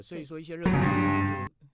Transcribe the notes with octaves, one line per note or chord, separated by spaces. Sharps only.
F#3
C#3
G2